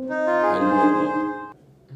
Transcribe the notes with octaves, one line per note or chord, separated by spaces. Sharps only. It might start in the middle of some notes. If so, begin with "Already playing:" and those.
Already playing: C4
D#4
F4
G#4
D4 C5
D#4
G#4
D4
D#4 C5